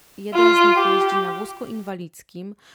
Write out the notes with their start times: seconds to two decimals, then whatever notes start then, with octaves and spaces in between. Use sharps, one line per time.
0.34 F4
0.76 G4